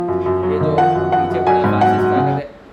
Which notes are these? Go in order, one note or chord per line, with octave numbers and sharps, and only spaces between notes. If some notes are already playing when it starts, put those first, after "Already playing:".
Already playing: F3
F#2
F#2
F#3
D#3
F3 F#5
F#2
F3 F#5
F#2
F#3 G#5
G#2
F#3 F#5
F#3
C#3